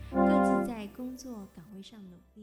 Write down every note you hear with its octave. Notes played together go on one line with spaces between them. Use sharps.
G3 C4 F4